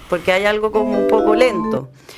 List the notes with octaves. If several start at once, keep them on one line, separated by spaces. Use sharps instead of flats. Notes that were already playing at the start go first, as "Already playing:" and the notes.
B3 C5 E5
D4 G4 B4 E5
E4 F#4 D#5 F5
C6
A3 C6
A3 A4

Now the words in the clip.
Porque hay algo como un poco lento.